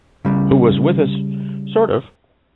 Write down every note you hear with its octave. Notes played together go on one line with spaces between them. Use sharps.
C#3 G3